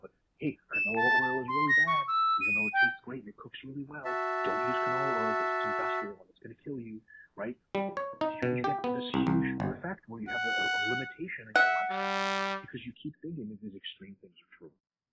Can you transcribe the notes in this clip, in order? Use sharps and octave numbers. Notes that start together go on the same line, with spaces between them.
E7
A5
A5
C6
A#6
C#6
E6
D#7
G5
F#4 E5 A5
G3
C#5
D#4
B2
G4
B3
C2
C2
G1
F#5
E5 F#5
G3